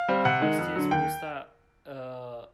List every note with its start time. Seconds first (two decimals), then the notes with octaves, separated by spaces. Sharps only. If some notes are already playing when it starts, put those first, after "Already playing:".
Already playing: F5
0.08 G3 C4
0.25 C3 F#5
0.41 D#3 G#3
0.59 F2
0.76 D3 F#3
0.91 D#2 G5